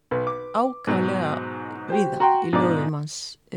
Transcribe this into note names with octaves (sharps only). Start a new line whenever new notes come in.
B1 B4
D6
G#2 B2 F#3
F#4 G4 C5
F#4 G5 A#5 C6
G#2 B2 D4 D#4 F4 D5